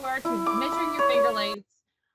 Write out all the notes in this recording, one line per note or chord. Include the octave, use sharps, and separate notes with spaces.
E4
D6
B5
C#5
C#5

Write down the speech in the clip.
are to measuring your finger lengths.